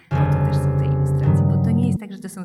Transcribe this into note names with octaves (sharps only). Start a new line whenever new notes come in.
G1 F2 C#3
G2 D#3 F#3 B3